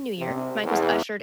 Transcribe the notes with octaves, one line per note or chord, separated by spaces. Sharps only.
C3
E2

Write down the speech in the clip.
new year, Mike was ushered